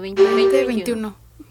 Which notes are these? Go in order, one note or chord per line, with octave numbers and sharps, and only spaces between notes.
G4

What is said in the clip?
20, 20, 21.